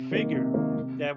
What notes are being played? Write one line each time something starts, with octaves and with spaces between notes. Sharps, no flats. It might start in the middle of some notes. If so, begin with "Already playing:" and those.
Already playing: C3
D#3 A#3
C3
D#3 A#3
C3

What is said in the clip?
figure that